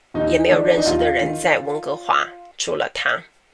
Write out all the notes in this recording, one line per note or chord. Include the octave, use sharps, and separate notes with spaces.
D#2 D#4
D#3 D4
D#4
D#2 F4
D#3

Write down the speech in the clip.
也没有认识的人在温哥华，除了他。